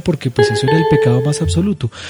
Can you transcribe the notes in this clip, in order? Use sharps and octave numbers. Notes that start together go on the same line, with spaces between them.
G#4
A4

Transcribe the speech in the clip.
porque pues eso era el pecado más absoluto.